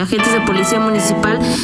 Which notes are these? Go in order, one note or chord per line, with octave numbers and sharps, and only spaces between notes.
E2 E3 A3 D5
E5
E2 E3 A3